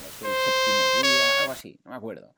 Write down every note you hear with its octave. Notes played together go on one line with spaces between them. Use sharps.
C5
C#5